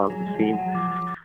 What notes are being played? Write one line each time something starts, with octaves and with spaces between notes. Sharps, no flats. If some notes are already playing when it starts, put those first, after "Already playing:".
Already playing: F#4 G#5
F#3 G#4
G#3
F3
F#3 F#5
G#3
F#3
F3 D6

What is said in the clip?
out of the scene.